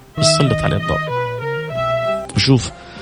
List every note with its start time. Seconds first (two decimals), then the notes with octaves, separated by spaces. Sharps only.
0.18 D#3 E5
0.48 D#5
0.79 E3 D#5
0.95 D#3
1.10 B2 B4
1.26 A#2
1.41 C#3 A#4
1.57 D#3
1.72 B2 E5